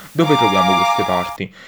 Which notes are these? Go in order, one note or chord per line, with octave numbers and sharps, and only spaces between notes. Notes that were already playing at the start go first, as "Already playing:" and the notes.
F5 G#5 A#5 D6